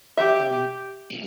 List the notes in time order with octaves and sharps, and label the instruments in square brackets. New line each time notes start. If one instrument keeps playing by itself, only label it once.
[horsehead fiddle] G4 [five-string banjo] E5